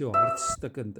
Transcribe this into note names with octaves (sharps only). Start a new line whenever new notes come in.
E5